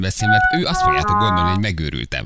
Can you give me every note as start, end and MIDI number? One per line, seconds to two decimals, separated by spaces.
0.22 0.53 78
0.70 0.98 66
1.01 1.53 56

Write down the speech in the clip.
beszélni, mert ő azt fogjátok gondolni, hogy megőrültem.